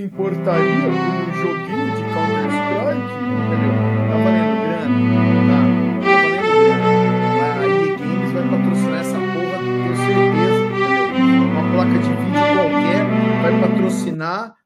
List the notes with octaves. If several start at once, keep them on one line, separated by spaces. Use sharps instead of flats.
C3 E3 G3
G4
F#4
G4
A2 G3 A4
A4
D4
B3
A2 G3
A3
A2 F#3 B3
G4
B2 F#3 A4
A4
A4
G4
C3 G3 B3
B3
C4
F#4
B2 G3
G4
A4
G4
A2 F#3 C4
B3
D4
B2 G3 D4
A3